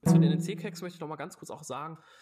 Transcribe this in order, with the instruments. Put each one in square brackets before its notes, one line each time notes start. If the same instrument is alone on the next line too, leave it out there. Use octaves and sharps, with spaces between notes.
[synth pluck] E3 F#3